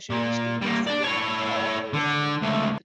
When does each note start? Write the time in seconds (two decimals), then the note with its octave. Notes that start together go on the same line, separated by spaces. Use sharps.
0.10 A#2
0.61 G3 A#3
0.87 D5 A5
1.04 E4 C#5
1.93 D3
2.42 C#2 A3